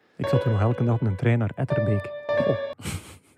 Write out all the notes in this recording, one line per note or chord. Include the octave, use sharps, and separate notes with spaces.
C#5
B4
D5
D5
C#5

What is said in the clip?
Ik zat toen nog elke dag op een trein naar Etterbeek. Goh.